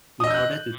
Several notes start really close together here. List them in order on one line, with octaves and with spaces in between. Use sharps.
D#6 D#5 E6 G6 F#6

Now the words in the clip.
in order to Mhm.